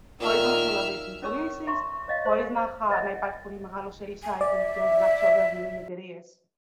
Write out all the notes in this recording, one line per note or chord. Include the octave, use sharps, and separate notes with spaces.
A#2 D#3 E5 F6
C#4 F4 A#4 C#5 C#6 E6
E5 A#5 C6 C#6
C#5 D#5 F5
C5
A#4 C#5 D#5 E5 F#5
G#5
D5 E5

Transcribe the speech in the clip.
χωρίς να μεσολαβήσουν οι πωλήσεις, χωρίς να, να υπάρχει πολύ μεγάλο sales cycle και να ξοδεύουν οι εταιρείες